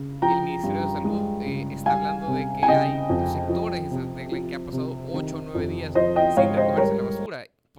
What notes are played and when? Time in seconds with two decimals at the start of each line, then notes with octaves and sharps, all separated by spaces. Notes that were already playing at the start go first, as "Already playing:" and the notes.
Already playing: C#3
0.22 F3 G5 A#5
0.63 G2
1.04 G#3
1.46 C#3
1.86 G3 F5 G#5
2.27 C3
2.63 G#5
2.68 C#3 D#5 G5
3.10 F2
3.49 F3
3.91 C3
4.32 F3
4.72 C3
5.14 D#3
5.55 F2
5.95 F3 C5 D#5
6.16 D#5 G5
6.36 G#2 C#5 F5
6.57 C5 D#5
6.77 G3 A#4 C#5